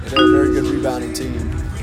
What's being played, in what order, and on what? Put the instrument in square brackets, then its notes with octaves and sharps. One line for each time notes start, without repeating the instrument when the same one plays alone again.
[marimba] D#4 F#4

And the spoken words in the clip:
They're a very good rebounding team.